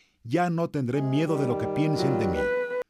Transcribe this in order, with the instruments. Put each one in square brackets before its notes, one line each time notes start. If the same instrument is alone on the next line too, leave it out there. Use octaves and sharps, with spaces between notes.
[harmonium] C3 G#3 G#4
D#3 G3 G4
[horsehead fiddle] F#3 F4
B4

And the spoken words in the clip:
Ya no tendré miedo de lo que piensen de mí.